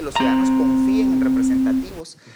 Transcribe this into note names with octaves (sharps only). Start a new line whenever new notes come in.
C4 A#5